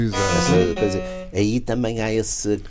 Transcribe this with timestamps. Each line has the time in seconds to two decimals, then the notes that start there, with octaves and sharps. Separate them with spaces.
0.13 D#3 B3
0.29 F3
0.46 F3
0.53 A#3
0.60 G#3
0.76 F#3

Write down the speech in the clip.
Exato. Essa coisa. Aí também há esse.